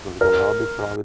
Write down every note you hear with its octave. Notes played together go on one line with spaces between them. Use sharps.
A#4 F6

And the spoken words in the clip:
jsem říkal, no já bych právě